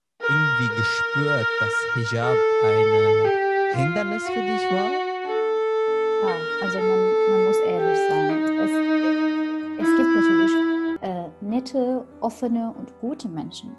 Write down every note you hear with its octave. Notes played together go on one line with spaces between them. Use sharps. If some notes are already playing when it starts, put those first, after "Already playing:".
A#4
A#4
A4
G4
F4
F#4
A4
A#4
A4
G4
D#4
E4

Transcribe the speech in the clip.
irgendwie gespürt, dass Hijab ein äh, Hindernis für dich war? Klar, also man, man muss ehrlich sein. Es, es gibt natürlich äh, nette, offene und gute Menschen.